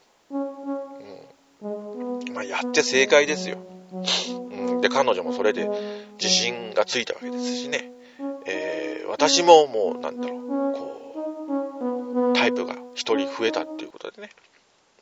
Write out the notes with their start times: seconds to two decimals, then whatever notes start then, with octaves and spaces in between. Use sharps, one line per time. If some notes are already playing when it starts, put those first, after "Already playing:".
0.31 C#4
0.64 C#4
1.62 G#3
1.95 B3
2.61 B3
2.94 G#3
3.27 F#3
3.92 F#3
4.25 B3
4.58 B3
5.24 B3
5.57 G#3
6.22 F#3
7.22 B3
8.19 C#4
8.52 D#4
9.19 C#4
9.84 B3
10.17 B3
10.49 C#4
11.15 D#4
11.49 C#4
11.81 B3
12.14 B3
13.12 C#4
13.46 D#4